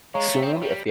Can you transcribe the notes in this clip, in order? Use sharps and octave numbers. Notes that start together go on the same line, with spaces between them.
G#3 C#5 F5 A#5 C#6
A3
C4
G3